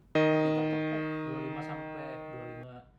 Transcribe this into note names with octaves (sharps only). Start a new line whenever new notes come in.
D#3 D#5